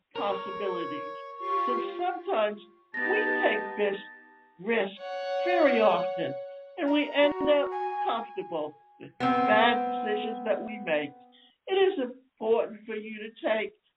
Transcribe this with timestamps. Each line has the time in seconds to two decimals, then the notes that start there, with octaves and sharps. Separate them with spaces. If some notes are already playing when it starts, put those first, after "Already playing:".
0.16 A#4 C#5
1.39 F4 G4 C6 C#6
2.94 B3 D#4 G4 A5 A6 A#6
4.98 C#5 F#5
6.87 A#5
7.22 F#4
7.71 G#5
9.20 B3 C4